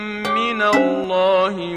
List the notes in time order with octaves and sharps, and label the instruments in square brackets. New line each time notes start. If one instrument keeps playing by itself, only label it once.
[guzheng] G4 [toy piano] C#5
[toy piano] C#4 D4 C5 [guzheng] E5